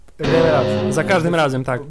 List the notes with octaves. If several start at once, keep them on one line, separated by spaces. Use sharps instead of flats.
G#2 C#3 E3 F3 G#3 C4 F#4